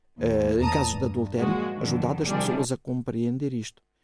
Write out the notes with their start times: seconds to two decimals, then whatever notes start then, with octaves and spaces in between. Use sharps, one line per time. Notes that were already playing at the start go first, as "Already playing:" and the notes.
0.19 D#2
0.59 E2 A5 A#5 D#6
0.91 G2
1.38 A#2 F3 G#3 F#4
1.77 F2 D3 D#3
2.27 C3 D#3 F3 G3 D4 G#4